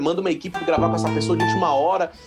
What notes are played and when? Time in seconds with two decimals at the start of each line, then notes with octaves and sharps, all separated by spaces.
0.54 G4
0.78 A2
1.07 A#4
1.40 A5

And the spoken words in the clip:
manda uma equipe gravar com essa pessoa de última hora.